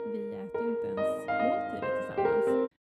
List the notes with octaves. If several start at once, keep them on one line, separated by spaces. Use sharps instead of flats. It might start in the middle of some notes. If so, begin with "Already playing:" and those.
Already playing: A#4
A#4
D#5
F5
D#5
C5
G4
A#4
C4